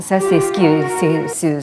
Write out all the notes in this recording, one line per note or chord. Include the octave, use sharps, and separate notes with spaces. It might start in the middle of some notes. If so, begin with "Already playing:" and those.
F4 G4
F#4 A#4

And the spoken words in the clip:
Ça, c'est ce qui,